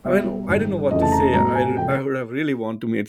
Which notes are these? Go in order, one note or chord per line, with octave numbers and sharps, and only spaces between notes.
B1 B2 G3 E5
G#1 G#2 D#3 G3
F1 F2 C#3 E3 A3 D#5
A5
A#5
A2 F#3 B3 A#5
G#5
C3 F3 A3 G5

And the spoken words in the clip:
I mean, I didn't know what to say. I I would have really wanted to meet.